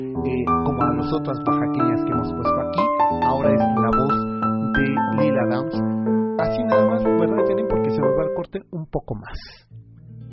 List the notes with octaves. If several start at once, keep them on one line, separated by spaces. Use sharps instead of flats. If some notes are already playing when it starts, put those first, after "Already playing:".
Already playing: C3
E2
E2 D6
D3 E6
D3
D3 D6
E4 E6
E2 E6
D4 D6
D4 C6
A5
E2
A5
A2 D5
G5
A3 D6
E6
A2 E6
A2 E6
C4 G6
A5
A2
C5
E4
A2
A3
A2 E5
A2 C5
C5
E4 A4
A4
G3 C5
A2 A4
G3 C5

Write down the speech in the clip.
eh, como a las otras oaxaqueñas que hemos puesto aquí. Ahora es la voz de Lila Downs. Así nada más, ¿verdad, Janine? Porque se nos va el corte un poco más.